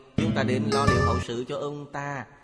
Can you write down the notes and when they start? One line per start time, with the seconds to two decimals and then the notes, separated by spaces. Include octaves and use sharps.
0.18 A2 G#3
0.72 G#4
0.87 F2 D5